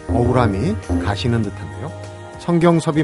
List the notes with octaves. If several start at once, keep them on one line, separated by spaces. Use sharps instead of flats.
F2
G2
G2
F2
F2
G2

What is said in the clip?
억울함이 가시는 듯한데요. 성경섭이